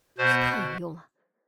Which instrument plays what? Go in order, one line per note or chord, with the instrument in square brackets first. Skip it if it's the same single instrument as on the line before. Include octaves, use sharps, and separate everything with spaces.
[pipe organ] B2 B3 C5